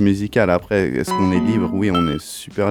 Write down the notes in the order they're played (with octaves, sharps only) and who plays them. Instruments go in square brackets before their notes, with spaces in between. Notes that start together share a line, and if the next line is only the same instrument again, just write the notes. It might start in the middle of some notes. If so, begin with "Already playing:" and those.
[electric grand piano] F#3 B5
[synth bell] A#3
[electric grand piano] E6 [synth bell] G7